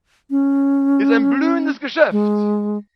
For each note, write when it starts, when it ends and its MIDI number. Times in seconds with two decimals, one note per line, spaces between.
0.31 1.71 61
2.11 2.78 56